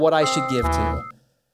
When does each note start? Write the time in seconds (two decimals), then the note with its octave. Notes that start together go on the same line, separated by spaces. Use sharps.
0.21 C4 D#6 E6 C7
0.63 D#2 E3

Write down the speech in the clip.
what I should give to.